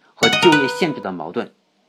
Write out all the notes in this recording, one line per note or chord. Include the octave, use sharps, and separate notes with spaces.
F#5
D#5
A#4
B4